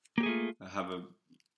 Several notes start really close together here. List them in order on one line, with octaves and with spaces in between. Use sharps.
A#3 G4 G#4 A3 F4